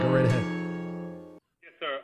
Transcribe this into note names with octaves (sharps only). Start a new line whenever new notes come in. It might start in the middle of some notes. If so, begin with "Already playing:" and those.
Already playing: F2 C3 F3 D#4 G#4
C#5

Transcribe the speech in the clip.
Go right ahead. Yes, sir.